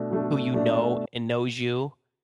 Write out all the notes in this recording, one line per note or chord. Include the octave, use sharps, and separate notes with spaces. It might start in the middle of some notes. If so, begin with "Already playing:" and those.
Already playing: B2 A3 D4
B2 A3 D4
B2 A3 D4